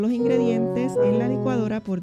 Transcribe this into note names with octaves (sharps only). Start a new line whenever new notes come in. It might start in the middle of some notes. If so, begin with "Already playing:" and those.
C#3 F#3 A#4
B2 G#3 B4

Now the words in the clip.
los ingredientes en la licuadora por